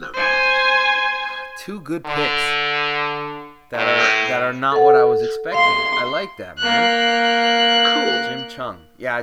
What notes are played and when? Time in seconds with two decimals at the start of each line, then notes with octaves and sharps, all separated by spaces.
0.14 C5 G#5
2.06 D3
3.74 A2
4.72 A4 F#5
5.54 F5 C6
6.58 A#3 F#6